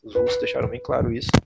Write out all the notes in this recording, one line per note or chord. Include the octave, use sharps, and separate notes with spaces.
B4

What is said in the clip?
Os russos deixaram bem claro isso